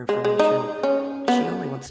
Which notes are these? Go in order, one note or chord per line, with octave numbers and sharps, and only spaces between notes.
G#3
G#3
D#4
C#4
B3